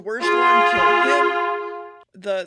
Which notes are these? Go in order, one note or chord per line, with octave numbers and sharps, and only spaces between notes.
F4 G#4